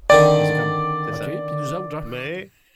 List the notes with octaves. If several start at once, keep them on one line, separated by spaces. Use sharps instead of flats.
D3 D#3 C4 D5